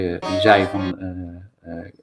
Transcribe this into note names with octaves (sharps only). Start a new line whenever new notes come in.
F#3 D#4
D4 F#4
G4
F3 C#4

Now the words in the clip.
je zei van,